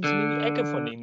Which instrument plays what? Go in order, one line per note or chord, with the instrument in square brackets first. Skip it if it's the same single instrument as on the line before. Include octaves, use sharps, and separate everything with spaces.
[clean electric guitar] D3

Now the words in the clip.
bisschen in die Ecke von denen